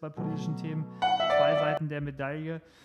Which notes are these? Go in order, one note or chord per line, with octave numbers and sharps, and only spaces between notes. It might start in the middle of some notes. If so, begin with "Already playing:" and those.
B2 F#3 A3
F#5
E5
D5
D5
E5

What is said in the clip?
bei politischen Themen, zwei Seiten der Medaille.